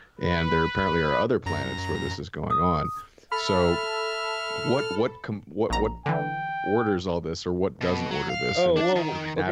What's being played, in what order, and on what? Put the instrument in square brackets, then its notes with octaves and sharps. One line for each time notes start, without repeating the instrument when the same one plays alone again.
[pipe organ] B4
[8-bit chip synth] F#2 A#5 A#6
[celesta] D#6
[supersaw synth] A4 [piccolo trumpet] E5 [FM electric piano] B5 [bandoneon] F6
[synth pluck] A#1 A#5
[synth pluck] D3 E3 [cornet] G5
[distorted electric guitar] B2
F#3
F5
D4
D#3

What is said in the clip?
and there apparently are other planets where this is going on. So, what what com- what what orders all this or what doesn't order this? Oh, and is well, it really okay,